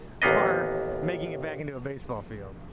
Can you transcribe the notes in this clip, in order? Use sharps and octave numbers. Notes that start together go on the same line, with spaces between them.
A1 D#2 A#3 B3 D#5